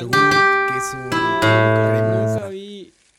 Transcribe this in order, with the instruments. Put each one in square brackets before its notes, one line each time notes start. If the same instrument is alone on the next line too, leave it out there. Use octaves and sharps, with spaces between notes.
[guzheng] G4
G4
E4
A2